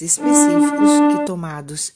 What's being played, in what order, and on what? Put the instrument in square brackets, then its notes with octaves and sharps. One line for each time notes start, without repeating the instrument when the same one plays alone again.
[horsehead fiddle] D4
D4